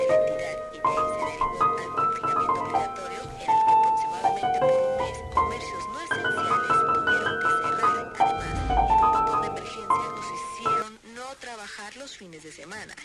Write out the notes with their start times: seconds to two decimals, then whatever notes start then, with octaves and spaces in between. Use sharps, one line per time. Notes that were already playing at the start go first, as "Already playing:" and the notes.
Already playing: C5
0.09 D#5
0.84 C6
0.97 D#6
1.22 B5
1.41 C6
1.61 D#6
1.97 E6
2.23 E6
2.36 D#6
2.49 C6
2.60 B5
2.74 G5
3.48 A5
3.67 A5
4.24 G5
4.43 F#5
4.61 C5
5.00 B5
5.37 C6
6.11 G6
6.24 F#6
6.37 E6
6.50 D#6
6.70 E6
6.89 E6
7.07 F#6
7.26 G6
7.45 E6
7.64 E6
7.83 D#6
8.20 G5
8.70 F#5
8.77 G5
8.90 A5
9.02 D#6
9.15 E6
9.33 D#6
9.90 C6
10.66 E6